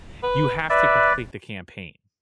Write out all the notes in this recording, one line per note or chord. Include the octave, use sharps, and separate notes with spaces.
B4
B4 D5 E5